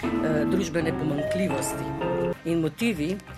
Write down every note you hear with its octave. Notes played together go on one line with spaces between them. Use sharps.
A3 B3 D4 E4 A4
C3 F#3
D#5
C#3 C#4 E4 A4 A5
F2 F3 G#4 A4 C5 A#5